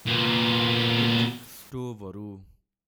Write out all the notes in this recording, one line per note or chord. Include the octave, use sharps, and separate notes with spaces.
A#2 B3